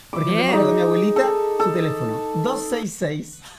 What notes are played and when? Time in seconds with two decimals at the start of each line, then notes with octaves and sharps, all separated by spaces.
0.13 E5 D6
0.53 D#4 G#4
1.16 A4
1.60 A4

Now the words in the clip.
Por ejemplo, Bien. me acuerdo de mi abuelita, su teléfono. 266.